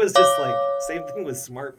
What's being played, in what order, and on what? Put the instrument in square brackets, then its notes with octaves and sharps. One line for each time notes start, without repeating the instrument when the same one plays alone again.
[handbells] C#5 F5 D6